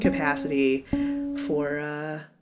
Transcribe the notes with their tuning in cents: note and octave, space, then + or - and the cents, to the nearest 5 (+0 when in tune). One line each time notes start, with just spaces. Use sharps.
C#4 -15
C#4 +35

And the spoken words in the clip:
capacity for, uh,